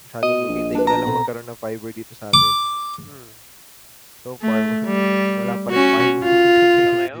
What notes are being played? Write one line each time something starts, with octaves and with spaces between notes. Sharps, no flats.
B2 D#5
A#1
D4 B4
A5 A#5
B2 C4 A4
D6
A3
G3
C#4 F#4
F4